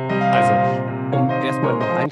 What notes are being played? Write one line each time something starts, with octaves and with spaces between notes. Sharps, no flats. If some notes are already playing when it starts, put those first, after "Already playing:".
Already playing: C3
G3 D#5
F5
A#2 C5 D#5
C3
C3
D#3 C#5 F5
C5 D#5
C4
G#3 A#4 C#5
C5 D#5
F3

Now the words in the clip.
Also, um erstmal noch einen